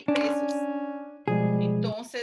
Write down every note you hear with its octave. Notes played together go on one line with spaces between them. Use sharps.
C#4 D4
B2 F3 G3 G#3 G#4